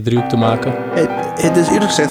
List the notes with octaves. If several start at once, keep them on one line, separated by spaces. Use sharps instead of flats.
C2 G5
A#2 G3 B3
C2
A#2 G3 B3
G5
E2 G#5
C3 F3 G#3
E2 A5
G#5
C3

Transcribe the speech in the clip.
driehoek te maken. Het, het is eerlijk gezegd